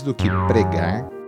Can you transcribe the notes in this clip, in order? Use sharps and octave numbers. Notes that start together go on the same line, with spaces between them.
F#2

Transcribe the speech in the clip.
do que pregar,